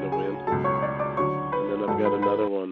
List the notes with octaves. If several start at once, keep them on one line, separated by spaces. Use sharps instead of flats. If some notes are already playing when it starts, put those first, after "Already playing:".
Already playing: D2 C#3 F#3 C#4 C#5
G#4 G#5
C#2 B2 F#3 A4 A5
C#5 C#6
C#6
D5 D6
D5 D6
D2 D3 F#3 C#5 C#6
B4 B5
G#2 F#3 A4 A5
B4 B5
B4 B5